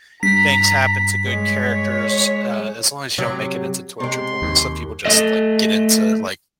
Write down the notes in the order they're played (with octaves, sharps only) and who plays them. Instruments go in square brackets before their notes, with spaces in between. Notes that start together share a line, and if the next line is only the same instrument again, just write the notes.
[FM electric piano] G2 [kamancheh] A#5 [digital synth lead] B6
[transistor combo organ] G#3 [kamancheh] C#5
[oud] C3 F#3
[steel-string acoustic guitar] C3 G#3 [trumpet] C6
[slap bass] D#2
[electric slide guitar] A3 A4 D#5